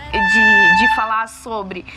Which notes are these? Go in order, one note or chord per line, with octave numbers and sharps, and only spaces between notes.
A5